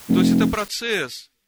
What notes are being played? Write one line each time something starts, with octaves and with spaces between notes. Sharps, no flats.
F1